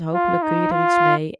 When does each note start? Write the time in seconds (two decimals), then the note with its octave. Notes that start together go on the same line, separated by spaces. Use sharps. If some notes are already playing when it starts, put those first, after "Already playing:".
0.14 F4
0.43 D#4
0.71 F4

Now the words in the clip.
Hopelijk kun je er iets mee.